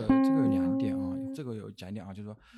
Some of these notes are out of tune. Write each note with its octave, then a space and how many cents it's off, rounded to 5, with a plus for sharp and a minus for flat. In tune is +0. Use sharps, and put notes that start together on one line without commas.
C4 +40